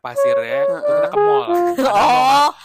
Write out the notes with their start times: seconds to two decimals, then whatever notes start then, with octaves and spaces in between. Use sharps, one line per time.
0.17 C#5
0.50 C#5
0.82 D5
1.15 G#4
1.48 F4